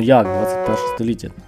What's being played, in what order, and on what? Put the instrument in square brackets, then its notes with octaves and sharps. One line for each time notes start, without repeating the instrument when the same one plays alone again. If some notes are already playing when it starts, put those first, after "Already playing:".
[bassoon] F#3
[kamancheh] B4